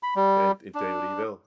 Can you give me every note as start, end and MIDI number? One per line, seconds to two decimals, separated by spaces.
0.03 0.14 83
0.16 0.51 55
0.75 1.23 62